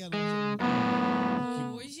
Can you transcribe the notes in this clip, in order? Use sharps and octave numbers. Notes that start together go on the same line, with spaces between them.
G#3
F#2 A2 B3